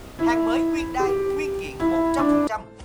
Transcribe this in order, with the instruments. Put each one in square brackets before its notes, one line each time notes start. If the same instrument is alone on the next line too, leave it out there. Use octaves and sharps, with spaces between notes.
[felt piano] E4
G4
E4
D4